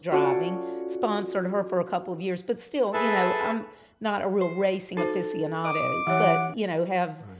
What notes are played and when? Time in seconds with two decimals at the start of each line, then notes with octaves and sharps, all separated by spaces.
0.11 C#4 F4 F#4 A4 C#5 D5
2.93 G#4 A4 B4 E5 A5
4.41 C5
4.97 D#4 F#4 A4 C5
5.65 D#5 D6
6.07 E3 G4 C#5 F#5